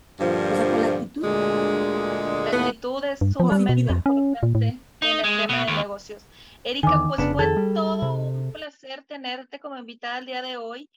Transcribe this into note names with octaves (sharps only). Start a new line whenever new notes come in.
G2 A#2 D3 F3
D2 A#2 D3 G#3
D#2 A2 B3
G2
F3
G3
B2
F2
C#4
A#2
A2
D#4
G#3
B2
D#2
E2 D3 D#3 G#5 D6
F1 C#3 B3 D4
F2 D#3 G#4 A4
G3
C3